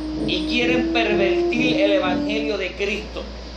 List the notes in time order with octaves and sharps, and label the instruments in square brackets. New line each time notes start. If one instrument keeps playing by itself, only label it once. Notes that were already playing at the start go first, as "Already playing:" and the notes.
Already playing: [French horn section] D#4
D2 C#3 E3 A3
D2 C#3 E3 G#3 E4
A2 F3 G#3 F4
D2 C#3 E3 A3 D#4
E2 B2 G#3 D4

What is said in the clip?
y quieren pervertir el evangelio de Cristo.